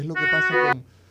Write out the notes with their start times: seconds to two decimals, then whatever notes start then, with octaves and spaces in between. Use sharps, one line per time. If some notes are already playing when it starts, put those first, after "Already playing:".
0.16 F#4
0.51 B3 F#4 B4 F#5